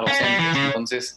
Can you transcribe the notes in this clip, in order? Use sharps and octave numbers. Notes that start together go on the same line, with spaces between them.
C#4
G3
E3
C#3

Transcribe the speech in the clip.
docentes. Entonces,